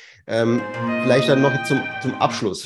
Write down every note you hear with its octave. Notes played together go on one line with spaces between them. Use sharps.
C5
G#2
A#2
D#5
G5
G#2
G2
G#2
A#2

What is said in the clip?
Ähm, Vielleicht dann noch zum, zum Abschluss.